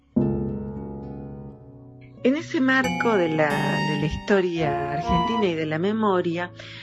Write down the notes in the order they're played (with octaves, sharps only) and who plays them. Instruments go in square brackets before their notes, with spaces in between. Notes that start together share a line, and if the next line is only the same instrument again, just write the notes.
[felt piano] C#2
[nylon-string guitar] F3 B3 F4 [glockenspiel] G#5 C#7 F#7
[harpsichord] G3 [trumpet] A#5
[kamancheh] F4
A#3 B5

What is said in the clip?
En ese marco de la, de la historia argentina y de la memoria,